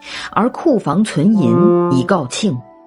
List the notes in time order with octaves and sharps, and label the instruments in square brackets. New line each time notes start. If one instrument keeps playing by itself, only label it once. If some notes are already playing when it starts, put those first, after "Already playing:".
[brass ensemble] F3